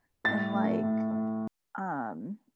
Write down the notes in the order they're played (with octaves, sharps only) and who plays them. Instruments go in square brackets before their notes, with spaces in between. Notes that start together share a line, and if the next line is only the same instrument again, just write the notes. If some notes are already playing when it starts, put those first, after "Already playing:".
[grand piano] A2 A6
A3
A2
A2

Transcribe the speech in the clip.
And like um